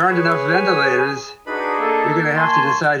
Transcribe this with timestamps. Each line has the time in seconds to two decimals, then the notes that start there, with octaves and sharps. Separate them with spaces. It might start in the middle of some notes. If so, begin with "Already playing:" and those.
0.10 G#4 B4 C#5
0.47 G#5
1.47 D4 D#4 F#4 G#4 B4 B5
1.79 A#3 A4
2.37 G#5 A5 C6 C#6